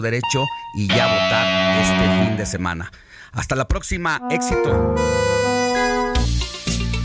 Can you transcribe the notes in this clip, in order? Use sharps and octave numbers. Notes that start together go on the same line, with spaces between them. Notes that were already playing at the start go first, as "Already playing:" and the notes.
A#5
F#2 E5
B3
F4 A#4
D#2 G#2 F3
B4
B3
G#4 G#6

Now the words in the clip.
derecho y ya votar este fin de semana. Hasta la próxima, éxito.